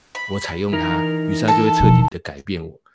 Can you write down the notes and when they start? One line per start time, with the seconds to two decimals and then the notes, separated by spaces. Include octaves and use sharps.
0.15 B5
0.72 E3 D#4 A#4
1.48 A4 A5
1.80 B2 F3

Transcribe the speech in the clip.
我采用它，于是它就会彻底的改变我。